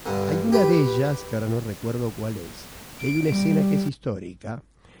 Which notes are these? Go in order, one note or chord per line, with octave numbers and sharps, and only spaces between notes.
G2 D3
G4 B4
D7
G3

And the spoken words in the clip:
Hay una de ellas, que ahora no recuerdo cuál es, que hay una escena que es histórica,